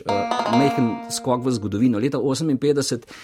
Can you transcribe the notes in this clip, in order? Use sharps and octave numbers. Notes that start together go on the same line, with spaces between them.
A#3
B3
A#3
G#3
A#3